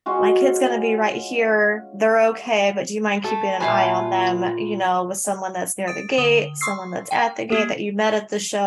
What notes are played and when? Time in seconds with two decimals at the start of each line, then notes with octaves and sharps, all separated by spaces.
0.06 G#3 C#4 F4 F#4
3.24 A3 A4
3.60 A#2 F4 B4 E5 G#5 A5
5.88 D#6 A6 D7
6.18 D3 D#6 G7
6.61 C6 C#6 D#6 E6 C7
7.11 G5
7.50 A#3 G4 G#6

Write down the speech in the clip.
my kid's going to be right here. They're okay, but do you mind keeping an eye on them, you know, with someone that's near the gate, someone that's at the gate that you met at the show,